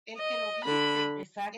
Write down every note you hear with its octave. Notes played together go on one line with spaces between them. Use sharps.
D#5
D3 B5